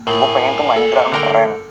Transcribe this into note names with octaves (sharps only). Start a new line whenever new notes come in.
A2 A#3 G#4 A#4 F#7 G7
A4
D3 A#4 G5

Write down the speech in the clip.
Gue pengen tuh main drum keren.